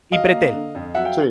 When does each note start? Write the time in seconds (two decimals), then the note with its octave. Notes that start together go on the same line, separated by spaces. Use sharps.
0.12 F#3 D#5 F5
0.32 A#3
0.53 D3
0.75 F2
0.94 F#3 E5 F#5
1.05 F5 G5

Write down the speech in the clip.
y Pretel. Sí.